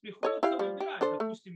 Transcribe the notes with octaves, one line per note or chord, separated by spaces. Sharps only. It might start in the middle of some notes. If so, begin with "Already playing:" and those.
A4 C#5 D#5
E4 G4 F5
F3 G3
G4
D4 A4 C5
A3